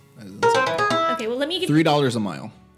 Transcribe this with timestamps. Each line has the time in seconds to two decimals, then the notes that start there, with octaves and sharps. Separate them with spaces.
0.43 A#4
0.55 C4
0.66 E3
0.78 G#4
0.90 E4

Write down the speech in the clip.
That doesn't sound right. Okay, well, let me give Three dollars a mile.